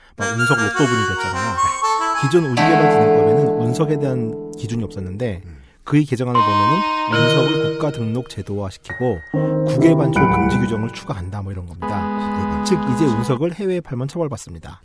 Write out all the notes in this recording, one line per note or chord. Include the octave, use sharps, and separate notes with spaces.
A#3
F6
A#3
F#4
A#4
C4
C#6
A4
E4
G#5
E2 D3 G#3 A3 E4
D#4 C6
D3 D#3 E4 A#4 D#5
A#6
D#3 C4
C3 D#3 E4
D1 C2 B5 F#6 C#7 D7
G#3 B3